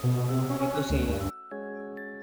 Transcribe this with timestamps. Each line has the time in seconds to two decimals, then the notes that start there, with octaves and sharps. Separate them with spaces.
0.03 B2
0.30 C3
0.50 C#4
0.90 D2
1.08 G2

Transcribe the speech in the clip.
itu sih